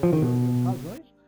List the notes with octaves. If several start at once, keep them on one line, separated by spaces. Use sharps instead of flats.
F3
D#3
B2